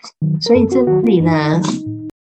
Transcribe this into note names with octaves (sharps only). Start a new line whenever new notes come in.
D#3 F#3
A#4
F#2 A4
F#4
D#3 F#3 F#4
F4
F#2 D#4
D#3 F#3
A2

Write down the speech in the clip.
所以这里呢，